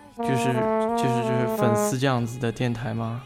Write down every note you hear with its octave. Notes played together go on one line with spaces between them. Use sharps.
A#3
A3
A#3
A3
G#3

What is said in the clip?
就是就是就是粉丝这样子的电台吗？